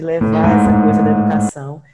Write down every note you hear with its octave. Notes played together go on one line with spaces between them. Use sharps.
A2
G#2
G#2